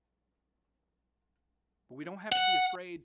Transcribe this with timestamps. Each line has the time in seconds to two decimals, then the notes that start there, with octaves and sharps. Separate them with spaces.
2.32 F#5